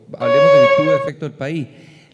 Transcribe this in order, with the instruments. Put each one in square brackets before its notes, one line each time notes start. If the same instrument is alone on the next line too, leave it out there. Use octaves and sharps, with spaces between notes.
[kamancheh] C#5